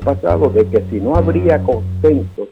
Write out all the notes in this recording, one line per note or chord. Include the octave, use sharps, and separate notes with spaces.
F#2
F#2
F#2
F#2